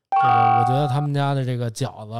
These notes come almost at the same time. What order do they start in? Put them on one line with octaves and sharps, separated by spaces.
G5 C#6 F6 D#6 F#5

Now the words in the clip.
这个我觉得他们家的这个饺